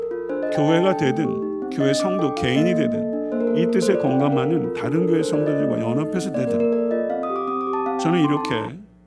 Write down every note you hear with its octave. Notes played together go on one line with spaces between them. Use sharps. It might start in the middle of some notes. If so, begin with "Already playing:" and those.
Already playing: A4 A#4
F4
D4 C5
D#5
A4
G5
D4 A5
A4 G5
A3
G4
D#4
C4
D4 D#5
D4 D6
A4 G5
F4 F5
A#3 D#5
A#3
A4
D4
A#3 C5
A#4
A4
A#3
A#4
A4
C5
F4
D5
C4 G5
F5
C4
A#4
A4
F4
D4 A4
A#4
D4
A#4
A4 C5
D5
F4
D#5
A3
A4
D#4
C4
A#3 D5
A#4
A#3
A#4
A4 D5
F4 D#5
C4 F5
D#6
G4
D6
C4 D#6
D6
G4
A5
C4 F5
G5
C4
D6
A4 C6
A5
D#4
A#5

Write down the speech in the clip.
교회가 되든 교회 성도 개인이 되든 이 뜻에 공감하는 다른 교회 성도들과 연합해서 되든 저는 이렇게